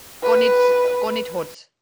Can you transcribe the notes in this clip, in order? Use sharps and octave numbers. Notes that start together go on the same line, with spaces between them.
B4